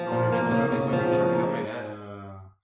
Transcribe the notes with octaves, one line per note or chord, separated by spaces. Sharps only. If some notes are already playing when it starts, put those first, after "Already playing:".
Already playing: F3
A#2
A#3
C#3
C#3
F3
C#3
A#3